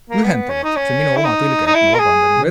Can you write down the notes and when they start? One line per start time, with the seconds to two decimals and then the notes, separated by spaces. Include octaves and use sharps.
0.10 A#3
0.24 B3
0.49 C#4
0.63 D#4
0.76 C#4
1.16 E4
1.24 D#4
1.67 D#4
1.74 E4
1.94 A#4
2.00 G#4